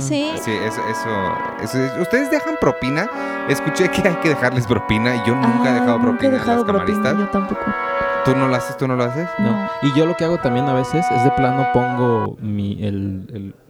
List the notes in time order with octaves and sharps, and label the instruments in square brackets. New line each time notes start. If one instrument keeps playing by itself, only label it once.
[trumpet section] G3 A#3 C#4 E4
E4 B4 E5
G3 A#3 C#4
A#3 C#4 F#4 B4
G3 C#4 G4
B3 E4 A#4 C#5
E4 A#4 E5
B3 F#4 B4 F#5
C#4 F#4 B4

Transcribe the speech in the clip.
sí. Sí, eso, eso, eso es- ¿Ustedes dejan propina? Escuché que hay que dejarles propina y yo nunca he Ay, dejado nunca he propina a dejado las propina, camaristas. yo tampoco. ¿Tú no lo haces? ¿Tú no lo haces? No. No. Y yo lo que hago también a veces es de plano pongo mi, el, el-